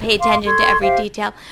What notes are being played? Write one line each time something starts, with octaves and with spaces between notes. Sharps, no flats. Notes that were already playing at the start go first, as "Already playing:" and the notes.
F5 C6 D6
A4 C6 C#6 G#6
G4 C5 E5 F5